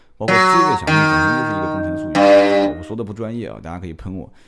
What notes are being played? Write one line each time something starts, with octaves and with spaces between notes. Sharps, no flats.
F#3
D#3
G2